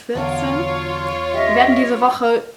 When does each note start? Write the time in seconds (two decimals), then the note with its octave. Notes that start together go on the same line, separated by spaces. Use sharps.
0.15 E2 D3 F#3 D4 F4 C#5
1.34 F#2 G4 D#5 E5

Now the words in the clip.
14. Wir werden diese Woche